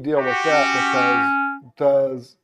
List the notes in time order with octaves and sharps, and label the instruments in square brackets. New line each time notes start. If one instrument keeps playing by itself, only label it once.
[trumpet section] F#4 G4
[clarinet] C#4
C#4